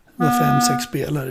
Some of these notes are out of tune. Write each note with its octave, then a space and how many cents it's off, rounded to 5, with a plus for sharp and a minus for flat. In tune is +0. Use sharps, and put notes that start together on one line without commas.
B3 -30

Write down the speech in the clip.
Det var fem, sex spelare.